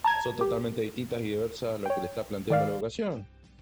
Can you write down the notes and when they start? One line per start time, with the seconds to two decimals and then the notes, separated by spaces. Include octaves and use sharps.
0.04 A5 A#5 G#6
0.41 G4
1.86 C#5 G5
2.50 D#3 D5 F5